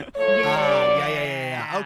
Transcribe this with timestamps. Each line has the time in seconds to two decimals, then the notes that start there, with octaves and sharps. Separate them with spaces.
0.15 A2 F3 A3 C#5
0.57 D3 G3 B3 D5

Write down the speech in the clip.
Yeah. Ah, yeah, yeah, yeah, yeah.